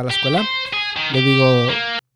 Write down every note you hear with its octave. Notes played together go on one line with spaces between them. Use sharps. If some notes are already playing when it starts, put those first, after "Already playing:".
G4
C5
G#4
D#3
G4
A#3